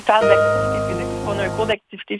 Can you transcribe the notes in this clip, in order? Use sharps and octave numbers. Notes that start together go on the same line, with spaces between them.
G#2 A#4 D#5
G#1
F3
G#1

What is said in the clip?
faire de l'activité physique, parce qu'on a un cours d'activité